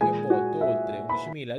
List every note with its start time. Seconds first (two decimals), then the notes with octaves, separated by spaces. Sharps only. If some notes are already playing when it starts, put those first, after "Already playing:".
0.01 A#2 G#3 G#4 G#5
0.30 F#4 F#5
0.61 E5
1.09 B5